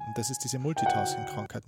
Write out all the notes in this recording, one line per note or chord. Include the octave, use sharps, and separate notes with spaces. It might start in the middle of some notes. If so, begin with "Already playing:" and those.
Already playing: G#5
G5
F#5